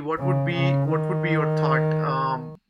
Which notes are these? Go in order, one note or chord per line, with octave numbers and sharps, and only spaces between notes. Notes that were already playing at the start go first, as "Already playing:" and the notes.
C#3
C#3
D#3